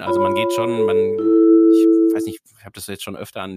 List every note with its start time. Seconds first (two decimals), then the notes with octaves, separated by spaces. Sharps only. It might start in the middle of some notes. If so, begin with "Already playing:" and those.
0.07 F4 C#5 B5
0.77 A4
1.19 E4 A4